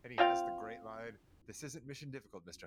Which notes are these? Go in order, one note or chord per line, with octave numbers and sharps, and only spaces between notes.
C4 F4 F5 G5